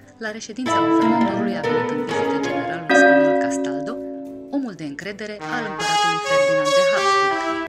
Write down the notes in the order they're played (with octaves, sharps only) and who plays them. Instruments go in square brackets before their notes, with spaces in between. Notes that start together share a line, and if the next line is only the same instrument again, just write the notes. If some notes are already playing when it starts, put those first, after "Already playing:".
[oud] E4 A4 E5
A#3
G3
B3 A4 A#4
C#4 G#4 A#4
F4 C#5
[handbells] C#4 F#4 D5 F5
[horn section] D#3
G#4
C#5
C#5
G4
E4